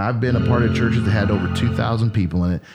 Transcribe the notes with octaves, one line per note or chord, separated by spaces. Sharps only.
F2 C3 A3 D#6 F6 F#6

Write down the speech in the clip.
I've been a part of churches that had over 2,000 people in it.